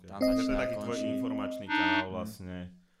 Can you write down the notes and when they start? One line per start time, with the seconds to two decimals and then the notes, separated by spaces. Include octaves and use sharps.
0.21 C4 D#5
1.68 D4 D#4